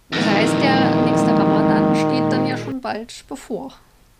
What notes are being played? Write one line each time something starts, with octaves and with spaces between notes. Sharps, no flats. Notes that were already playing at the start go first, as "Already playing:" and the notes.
F2 A#2 D#3 E3 G#3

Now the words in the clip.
Das heißt, der nächste Ramadan steht dann ja schon bald bevor.